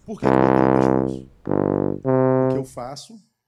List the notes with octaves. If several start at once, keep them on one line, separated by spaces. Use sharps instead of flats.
C2
G1
C3